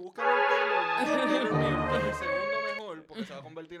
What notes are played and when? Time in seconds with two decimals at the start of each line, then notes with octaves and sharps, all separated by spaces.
0.17 G#4 B4 C#5 G#5 A5 F6
0.67 G#5 A5 D#6
1.02 D#4 D5
1.49 D#2 D3 D#5
1.85 C5
2.20 C#5 C#7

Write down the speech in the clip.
Búscame el Taylor, el Taylor mío, búscame el segundo mejor, porque se va a convertir